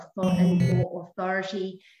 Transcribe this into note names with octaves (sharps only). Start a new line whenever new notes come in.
F#3
F3
C3